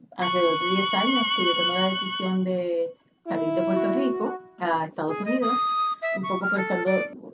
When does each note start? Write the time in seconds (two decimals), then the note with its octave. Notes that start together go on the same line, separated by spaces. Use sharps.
0.22 C#6 F#6
3.27 E4
3.76 F#4
5.08 G#4
5.25 D#5
5.42 D#6
6.02 E5
6.23 C#6
6.42 F6
6.58 A4
6.86 D5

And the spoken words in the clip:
alrededor de 10 años que yo tomé la decisión de salir de Puerto Rico a Estados Unidos, un poco pensando,